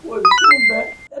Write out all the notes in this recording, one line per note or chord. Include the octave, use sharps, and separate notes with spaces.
D#6
B5
F#6
E6
C7